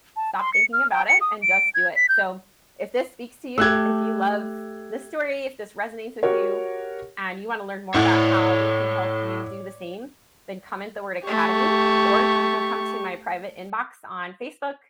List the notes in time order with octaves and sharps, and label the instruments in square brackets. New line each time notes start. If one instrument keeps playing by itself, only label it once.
[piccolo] A5
C6
C#7
F6
G5
C#7
D#6
D7
G#6
B6
G6
[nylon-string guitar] A3 G4 [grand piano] E6 F#6 G#6
[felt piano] F#4 G4 A#4 C#5
[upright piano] A2 [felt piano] E4 F#5 [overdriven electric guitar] C#5 D5
[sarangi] A3 [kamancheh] G4 C#6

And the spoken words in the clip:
Stop thinking about it and just do it. So if this speaks to you, if you love this story, if this resonates with you, and you want to learn more about how we can help you do the same, then comment the word academy, or you can come to my private inbox on Facebook,